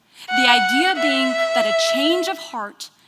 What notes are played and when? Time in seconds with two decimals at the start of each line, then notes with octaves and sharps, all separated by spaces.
0.29 F#5
0.96 E5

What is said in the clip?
The idea being that a change of heart